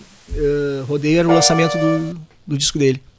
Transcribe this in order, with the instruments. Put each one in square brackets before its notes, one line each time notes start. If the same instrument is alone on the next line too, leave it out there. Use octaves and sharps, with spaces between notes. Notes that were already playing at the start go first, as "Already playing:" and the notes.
[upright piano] A#4 F5 F#5 [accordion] D5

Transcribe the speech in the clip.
uh, rodeio era o lançamento do, do disco dele.